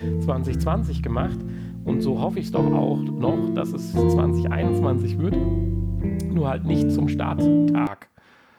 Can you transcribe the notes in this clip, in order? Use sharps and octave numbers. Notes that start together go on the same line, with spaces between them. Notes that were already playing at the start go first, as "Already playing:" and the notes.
Already playing: F2 E3 A#3 E4 A4
D2 C3 E3
A#1 A2 F3 C4
A#1 A2 F3 A3
D3 A3 E4 A#4
A2 F3 A3 E4
F2 E3 A#3 F4 A#4
G2 F3 A#3 F4
G1 G2 F3 C4 E4
E2 E3 G3
F2 D3 A3 D4
A2 E3 A#3 D4